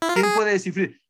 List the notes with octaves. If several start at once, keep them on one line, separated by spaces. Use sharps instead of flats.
E4
F4
A#4
G#4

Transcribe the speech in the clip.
¿Quién puede decir?